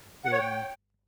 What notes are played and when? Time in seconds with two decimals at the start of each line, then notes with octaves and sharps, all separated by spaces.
0.25 F#5
0.32 C#5
0.40 G5